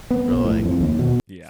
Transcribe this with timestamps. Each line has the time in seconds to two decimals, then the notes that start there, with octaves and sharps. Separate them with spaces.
0.11 B3
0.31 A#1
0.45 A2
0.65 F2
0.81 D#2
0.99 B2